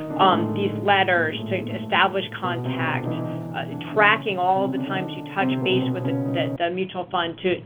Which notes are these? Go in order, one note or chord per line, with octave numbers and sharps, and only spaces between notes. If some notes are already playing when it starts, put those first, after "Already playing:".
Already playing: D#3 D#4
D3 D4
G#3
A2 A3
A#2 A#3
G#3
A2 A3
A3
G#2 G#3
A#3
A2 A3
A2 A3
B2 B3
C3 C4
D3 D4
D#4
E3 E4
D3 D4
C#3 C#4
C3 C4
C#3 C#4
D3 D4
D#3 D#4
D3 D4
C3 C4
C3 C4
B2 B3
C3 C4
B2 B3
C#3 C#4
D#3 D#4